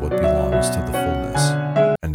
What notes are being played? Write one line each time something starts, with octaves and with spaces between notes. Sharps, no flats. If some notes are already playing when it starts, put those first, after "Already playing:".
Already playing: B2
F#3 D5
E5
D5
B2 E5
C#4 F#5
D3 G#5
G#3 E5